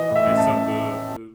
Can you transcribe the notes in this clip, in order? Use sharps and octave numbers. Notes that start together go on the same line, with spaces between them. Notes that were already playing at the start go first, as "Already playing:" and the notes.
Already playing: E3 D#5
A2 E5
A1
A5
A1